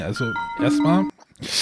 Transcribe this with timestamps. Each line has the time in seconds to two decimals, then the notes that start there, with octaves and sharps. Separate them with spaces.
0.16 F6
0.36 A#5
0.59 D4
0.80 A#5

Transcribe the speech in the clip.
also erstmal